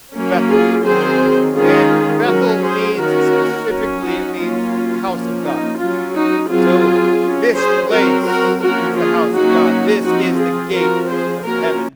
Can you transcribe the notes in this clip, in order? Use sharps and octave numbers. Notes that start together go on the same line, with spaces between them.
F#3 A#3 C#4
F4 G#4
D#3 F#3 C4 G#4 C5
D#3 G#3 C#4 F4 G#4
F#3 C#4 F#4 A#4
G#4 C5
D#3 A#3 C#4 F#4 A#4
F#3 C#4
D#4 F#4
F#3 A#3 C#4 F4
F3 A#3 C#4
D#4
F#3 C#4 F4
D#4 F#4
F#3 C4 F4 G#4
F#3 C#4
G#4 C5
F#3 C4 F#4 A#4
F#4 A#4
F3 A#3 C#4 F#4 A#4
F4 G#4
F#3 A#3 C#4 D#4 F#4
F3 C4 D#4 F#4
F4 G#4
F3 C4 F#4 A#4
G#4 C5
F3 A#3 C#4 F#4 A#4